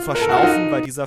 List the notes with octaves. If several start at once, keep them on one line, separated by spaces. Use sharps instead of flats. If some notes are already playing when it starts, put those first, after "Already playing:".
Already playing: F4
A#4
A4
F#4
F4
D#4